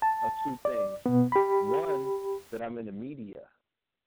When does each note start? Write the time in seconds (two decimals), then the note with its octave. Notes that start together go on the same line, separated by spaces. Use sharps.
0.02 A5
0.65 D5
1.06 B2 B3
1.32 G4 B5